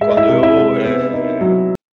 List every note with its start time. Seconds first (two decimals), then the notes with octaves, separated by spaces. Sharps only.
0.01 G#3 E5
0.09 D#5
0.17 E4 E5
0.29 C3
0.43 E4 E5
0.57 G#3
0.85 B3
1.13 D#4
1.41 F#3